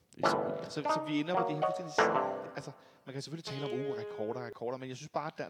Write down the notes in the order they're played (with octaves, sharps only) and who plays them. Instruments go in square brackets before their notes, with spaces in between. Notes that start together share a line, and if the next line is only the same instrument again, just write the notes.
[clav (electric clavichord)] G1 C2 A2 E3 F4 B4
D4 D#4
F#3 A#3
C#5 D#5 F#5
F2 A2 D3 E3 A3 A#3
G2 C3
[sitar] G#3